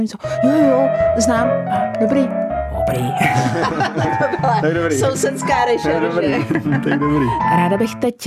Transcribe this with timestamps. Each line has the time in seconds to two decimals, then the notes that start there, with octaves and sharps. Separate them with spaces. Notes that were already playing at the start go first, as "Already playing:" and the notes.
0.24 C3 D#5
0.34 E5
0.44 D#5
0.54 E5
0.62 D#3 G3 D#5
0.74 E5
0.85 D#5
0.94 E5
1.00 E2 D#5
1.14 E5
1.24 D#5
1.34 C3 F3 E5
1.44 C#5 D#5
1.67 F#5
1.74 A2 D#5 F5
1.93 D5 E5
2.12 F#3 A3 C#4 C#5 D#5
2.31 D5 E5
2.50 C#2 D#5 F5
2.75 E5 F#5
2.88 C#3 E3 G3
3.00 G5
3.09 F#5
3.16 F5 G5
3.25 B2 F#5 G#5
3.63 G#3 B3
4.01 G2 G5 A5
4.38 D3 F3
4.76 G#2
5.14 D#3 G3 C4
5.42 B5
5.51 D#2 G#5 A#5
5.90 C#3 F#3
6.27 A2
6.65 F#3 A#3 D4
7.01 C2 C6
7.15 B5
7.28 A#5
7.39 C3 F3 A3 A5 B5
7.77 A2